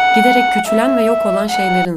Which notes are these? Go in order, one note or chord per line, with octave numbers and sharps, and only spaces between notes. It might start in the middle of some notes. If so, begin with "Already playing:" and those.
Already playing: F#5
E5
F#5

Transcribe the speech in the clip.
giderek küçülen ve yok olan şeylerin